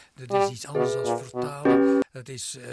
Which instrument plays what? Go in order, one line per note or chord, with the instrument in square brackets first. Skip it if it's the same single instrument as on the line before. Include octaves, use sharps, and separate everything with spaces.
[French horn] G3
[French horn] B2 [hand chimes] G#4 B4 E5
[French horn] A#2
B2
[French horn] B2 [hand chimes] C#4 G4 B4